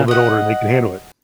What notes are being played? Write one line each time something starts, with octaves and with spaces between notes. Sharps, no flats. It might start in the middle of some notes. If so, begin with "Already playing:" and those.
D#5 F#5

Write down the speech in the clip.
a little bit older and they can handle it.